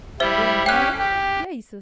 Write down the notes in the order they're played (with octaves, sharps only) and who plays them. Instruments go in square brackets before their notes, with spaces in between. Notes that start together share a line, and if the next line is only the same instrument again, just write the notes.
[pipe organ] G3 E4 [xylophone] C5 E5
[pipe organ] C#4 G4 [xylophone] G5 F#6
[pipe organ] G4